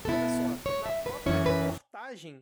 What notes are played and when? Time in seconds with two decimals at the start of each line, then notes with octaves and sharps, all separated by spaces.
0.05 B2 B3 E4 A4
0.66 C#5
0.86 E5
1.06 B4
1.26 F#2 E3 C#4 E4 C#5
1.46 B4